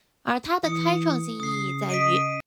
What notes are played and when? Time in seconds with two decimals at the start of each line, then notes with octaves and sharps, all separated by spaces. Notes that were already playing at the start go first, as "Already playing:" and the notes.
0.64 E3 D#6 C#7
1.40 C#3 D#6 C7
1.90 D#5 B6 D7 D#7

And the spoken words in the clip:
而它的开创性意义在于，